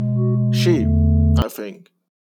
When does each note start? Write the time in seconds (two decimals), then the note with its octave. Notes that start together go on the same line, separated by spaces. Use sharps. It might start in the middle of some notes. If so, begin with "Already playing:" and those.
Already playing: B2 G#3
0.17 F#4
0.72 E2 D3 A3